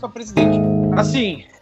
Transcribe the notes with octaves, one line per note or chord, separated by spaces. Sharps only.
D#2 G#2 D#4 A4 C5 E5 G#5